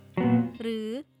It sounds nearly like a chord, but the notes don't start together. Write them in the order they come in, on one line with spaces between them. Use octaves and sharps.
F#3 B3 A#2